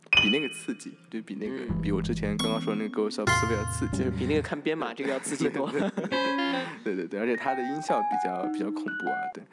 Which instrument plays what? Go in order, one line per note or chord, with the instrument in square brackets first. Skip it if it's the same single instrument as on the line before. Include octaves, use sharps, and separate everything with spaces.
[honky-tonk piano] D#7 F#7
[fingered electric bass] F#1 G2 [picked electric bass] E3 G#3
[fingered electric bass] B3 C#4 [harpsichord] C#6
[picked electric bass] E2 A2 C3 [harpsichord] F4 C6
[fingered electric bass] F#3 G3 C#4
[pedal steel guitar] C#4 G#5 B5 [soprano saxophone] C5
[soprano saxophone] F4
C4
[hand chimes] A#6
G5
G#5
F#5
D#4
F#6
F#5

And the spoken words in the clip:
比那个刺激，就比那个、嗯比我之前刚刚说的那个 Ghost of 要刺激就，是比那个看编码这个要刺激多了。对对对，而且它的音效比较比较恐怖啊，对。